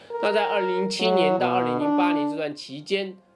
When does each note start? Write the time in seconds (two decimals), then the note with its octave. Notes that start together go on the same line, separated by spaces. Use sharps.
0.11 A#4
1.00 F#3
1.39 B2
1.81 D4